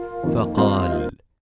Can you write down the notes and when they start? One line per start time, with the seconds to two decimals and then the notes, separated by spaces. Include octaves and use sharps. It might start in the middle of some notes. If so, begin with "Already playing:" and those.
Already playing: F4 A#4
0.23 F2 D#3 A#3
0.57 G3 C4 F4 C5 D#5
0.92 A#3 F4 A#4 F5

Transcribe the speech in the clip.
فقال